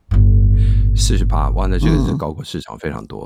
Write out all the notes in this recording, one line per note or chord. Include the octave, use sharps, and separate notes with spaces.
G1 A2